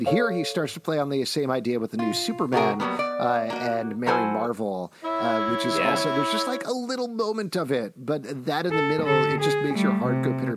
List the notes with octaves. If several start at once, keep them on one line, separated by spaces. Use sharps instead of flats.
A4 C#5 F5
F4
C3 F#4 G#4 A#4
F#3 G3 A#3 B3
D5
A#3 F#4
F#3 E4 A4 C5 F#5 G#5
E4 C#5 E5
A4
D3 A4
G#4
G3 A3
C3